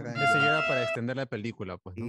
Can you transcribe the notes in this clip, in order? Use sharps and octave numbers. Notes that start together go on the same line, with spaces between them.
F5
E5